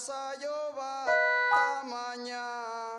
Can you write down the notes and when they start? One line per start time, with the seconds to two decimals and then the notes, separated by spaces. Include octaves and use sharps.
1.07 B4 D#5 F5 B5
1.51 G#5 B5 D#6